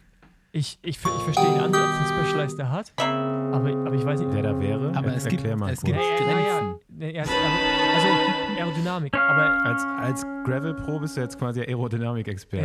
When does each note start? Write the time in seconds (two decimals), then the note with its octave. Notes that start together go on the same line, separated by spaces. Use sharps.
1.05 F2 A#2 C#6
1.37 B2 D#3 G3 F#5 G5 D#6
1.73 G4 D#6
2.98 C#3 A#3 C4 G#4 E5 B5
5.97 G#4
7.27 D#3 C#4 D#4 B4 A5 B5
9.14 C#4 C#5 F5